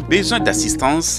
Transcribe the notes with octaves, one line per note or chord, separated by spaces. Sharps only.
D#2
D#3
D#2 F#5
D#3